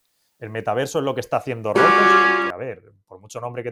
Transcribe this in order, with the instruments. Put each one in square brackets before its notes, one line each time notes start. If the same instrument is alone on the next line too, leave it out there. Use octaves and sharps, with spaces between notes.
[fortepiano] G3 F#6 [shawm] C#4 [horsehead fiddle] F4 F#4 [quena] D6